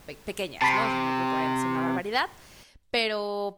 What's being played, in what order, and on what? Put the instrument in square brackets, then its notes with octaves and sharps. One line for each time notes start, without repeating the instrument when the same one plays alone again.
[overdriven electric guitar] C3 [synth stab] A5 B5 C6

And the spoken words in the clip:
pequeñas, ¿no? O sea, no creo que vayan a ser una barbaridad, pero,